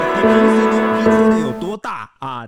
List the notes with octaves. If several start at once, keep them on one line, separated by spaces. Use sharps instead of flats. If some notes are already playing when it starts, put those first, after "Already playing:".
Already playing: F#2 D3 F#3 B3 E4
A3
A3